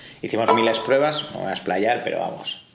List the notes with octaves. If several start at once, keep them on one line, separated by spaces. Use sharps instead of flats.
A4 E5 B5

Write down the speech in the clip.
Hicimos miles de pruebas, no voy a explayar, pero vamos.